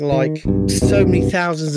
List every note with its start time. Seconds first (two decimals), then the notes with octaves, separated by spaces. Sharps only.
0.12 D#3
0.45 B1 G2
0.82 C2 G2 B2